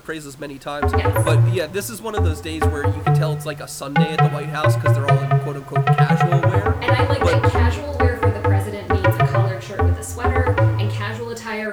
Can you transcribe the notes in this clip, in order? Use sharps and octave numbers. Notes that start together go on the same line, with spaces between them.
E2
F2
G2
A2
A#2
F2
F2
G2
D3
E3
D3
A#2
A#2
C#3
C#3
C#3
D3
D3
E3
D3
C#3
A2
G2
F2
A2
G2
G2
F2
A2
G2
E2
F2
G2
G2
F2
A2
C#3
A#2
F2
E2
F2
G2
A2